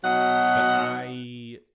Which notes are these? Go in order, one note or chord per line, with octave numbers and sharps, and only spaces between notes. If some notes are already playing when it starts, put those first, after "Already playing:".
B2 F#3 D#4 F#5